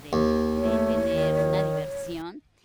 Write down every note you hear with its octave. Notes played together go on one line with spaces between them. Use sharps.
D#2
A3 C#5
D#3